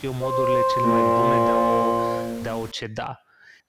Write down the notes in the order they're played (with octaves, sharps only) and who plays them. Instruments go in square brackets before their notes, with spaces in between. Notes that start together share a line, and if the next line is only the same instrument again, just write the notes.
[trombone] C5
[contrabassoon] A#2